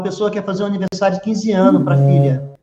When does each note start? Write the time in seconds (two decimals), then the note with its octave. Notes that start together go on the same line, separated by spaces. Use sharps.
1.62 B3
1.70 D4
1.78 D3
1.86 C#3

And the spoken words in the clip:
pessoa quer fazer um aniversário de 15 anos para a filha.